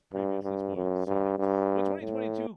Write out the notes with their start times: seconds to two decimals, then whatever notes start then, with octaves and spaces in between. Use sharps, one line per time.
0.13 G2
0.43 G2
0.76 F#2
1.07 G2
1.38 G2
2.02 A2